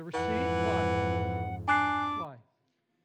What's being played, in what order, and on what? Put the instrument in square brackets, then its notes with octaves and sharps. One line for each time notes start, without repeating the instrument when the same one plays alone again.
[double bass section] F2 G#2 [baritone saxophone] E3 [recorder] F#5
[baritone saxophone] D4 [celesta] G#5 F#6 C7 [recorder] D6